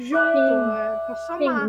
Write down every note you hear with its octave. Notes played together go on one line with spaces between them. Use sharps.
D5 E5 F#5 G#5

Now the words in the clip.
Junto, sim, é, pra somar.